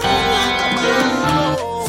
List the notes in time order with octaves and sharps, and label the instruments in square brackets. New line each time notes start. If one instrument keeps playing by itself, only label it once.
[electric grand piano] C2 C3 G5 [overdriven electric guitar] B3 F#5
[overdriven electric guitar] B3 [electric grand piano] E4 A#4 C5
[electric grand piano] C4 D4
[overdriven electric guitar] D#2 D#3 [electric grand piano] A5 E6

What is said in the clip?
run like a barrow.